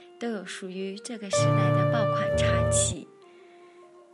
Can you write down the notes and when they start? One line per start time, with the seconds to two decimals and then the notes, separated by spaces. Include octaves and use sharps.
1.33 A#2 D3 D5
2.29 D#2 A2